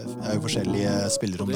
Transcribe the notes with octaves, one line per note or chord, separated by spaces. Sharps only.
B2
A#1
D#3
B1
B1
D#2
C#5